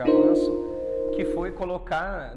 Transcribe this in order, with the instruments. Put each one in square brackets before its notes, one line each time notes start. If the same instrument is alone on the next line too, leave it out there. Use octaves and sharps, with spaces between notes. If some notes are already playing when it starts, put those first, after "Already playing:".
[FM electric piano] D4 D#4 F4 A#4 C5